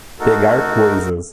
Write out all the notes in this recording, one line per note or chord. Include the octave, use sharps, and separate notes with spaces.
A3 D#4 F#4 A4 A#4